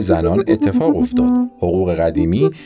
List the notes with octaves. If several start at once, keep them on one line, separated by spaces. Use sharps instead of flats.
E4
A4
G4
E4
D4
B3
D4
B3
B3
D4
G4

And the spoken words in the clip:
زنان اتفاق افتاد. حقوق قدیمی